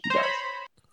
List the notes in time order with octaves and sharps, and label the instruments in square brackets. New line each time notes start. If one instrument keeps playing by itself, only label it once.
[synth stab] A#5
C5
C#5
B5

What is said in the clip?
he does.